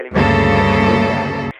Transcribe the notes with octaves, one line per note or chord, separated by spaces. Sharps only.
D2 G2 C#3 A#3 A4